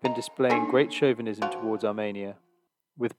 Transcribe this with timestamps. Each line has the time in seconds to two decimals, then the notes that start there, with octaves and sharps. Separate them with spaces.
0.05 D#5 A#5
0.50 A#3 D4 D#4 A4 C#5 G#5
1.42 F3 F4 F#4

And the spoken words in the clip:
been displaying great chauvinism towards Armenia, with